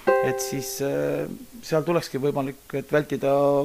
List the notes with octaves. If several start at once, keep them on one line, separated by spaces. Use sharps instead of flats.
G4 C5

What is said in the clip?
et siis äh, seal tulekski võimalik, et vältida